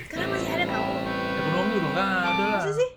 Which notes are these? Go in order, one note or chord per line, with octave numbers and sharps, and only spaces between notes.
A1 G3 C4 E5
E4 G4 E5
B4 G5 C#6
A4 A5 D6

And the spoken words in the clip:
sekarang masih ada tahu Ekonomi udah nggak ada lah. Masa sih?